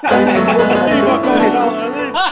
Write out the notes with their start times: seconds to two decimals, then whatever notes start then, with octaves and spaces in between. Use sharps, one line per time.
0.11 G#3 B3
0.35 F#3 A3
0.59 G#3 B3
0.75 G#3 B3
0.91 A3 C#4
1.07 C#4 E4
1.23 B3 D4
1.40 F#4 A4
1.99 B4